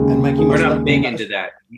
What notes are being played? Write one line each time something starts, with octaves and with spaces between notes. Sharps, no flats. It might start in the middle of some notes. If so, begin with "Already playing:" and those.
Already playing: D#2 C#3 G#3
D#2 G#4
C#3 G#3